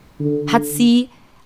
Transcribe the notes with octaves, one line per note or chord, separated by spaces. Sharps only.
D3
D3